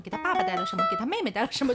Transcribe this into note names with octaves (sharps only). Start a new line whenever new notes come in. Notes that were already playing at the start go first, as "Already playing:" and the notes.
D#4
F#4
E5
E5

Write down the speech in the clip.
给他爸爸带了什么？给他妹妹带了什么？